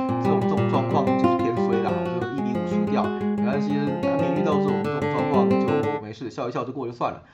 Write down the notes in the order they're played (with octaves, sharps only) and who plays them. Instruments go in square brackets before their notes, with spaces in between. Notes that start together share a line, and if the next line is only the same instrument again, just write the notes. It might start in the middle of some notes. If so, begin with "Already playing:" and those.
Already playing: [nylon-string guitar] C4
A#2
G3
G3
A#2
C4
G3
C4
F4
F4
G3
F#4
F3
F#4
F#4
G#3
F3
G#3
G#3
F#4
G#3
G#3
G#3
G#3
F3
C#4
F3
G3
G3
D3
D3
D3
C4
G3
C4
D3
D3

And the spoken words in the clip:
这种这种状况就是偏衰啦，最后是一比五输掉，没关系，难免遇到这种这种状况就没事，笑一笑就过就算了。